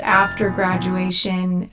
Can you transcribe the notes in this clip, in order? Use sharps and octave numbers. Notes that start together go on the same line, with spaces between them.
F1 F6 A6
E2
E2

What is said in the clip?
after graduation.